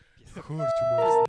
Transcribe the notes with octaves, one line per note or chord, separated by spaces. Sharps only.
E5
A#4 A5